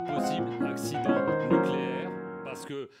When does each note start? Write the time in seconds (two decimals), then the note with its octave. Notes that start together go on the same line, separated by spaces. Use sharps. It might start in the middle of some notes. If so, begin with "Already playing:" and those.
Already playing: F3 F#5
0.09 F5
0.16 G#3 C4
0.24 F#5
0.38 A#2
0.60 G#3 C#4
0.83 A#2
0.94 F#5
1.05 G#3 C#4 C#5
1.16 C5
1.27 D#3 C5
1.50 F#3 A#3 C#4 C5